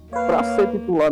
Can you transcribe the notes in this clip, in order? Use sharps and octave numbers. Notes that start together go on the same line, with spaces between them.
A#3 B4 C#5 F5